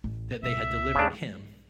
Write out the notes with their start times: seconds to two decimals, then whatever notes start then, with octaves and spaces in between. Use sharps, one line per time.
0.04 A1
0.43 C#2 B2 E5
0.95 D#2 C#3 D4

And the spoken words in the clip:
that they had delivered him,